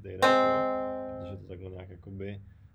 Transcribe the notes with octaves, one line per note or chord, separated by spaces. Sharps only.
G#3 C4